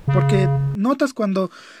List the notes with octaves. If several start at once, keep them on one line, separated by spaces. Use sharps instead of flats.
C#3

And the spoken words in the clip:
Porque notas cuando